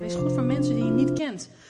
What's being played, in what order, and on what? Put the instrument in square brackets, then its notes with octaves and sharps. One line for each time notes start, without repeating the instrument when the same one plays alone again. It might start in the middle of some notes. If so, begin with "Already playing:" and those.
Already playing: [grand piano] F3 [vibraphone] C5
[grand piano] C3 [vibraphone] D4
[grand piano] C4 [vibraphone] D4
[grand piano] E4 [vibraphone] F4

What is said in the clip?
Wees goed voor mensen die je niet kent.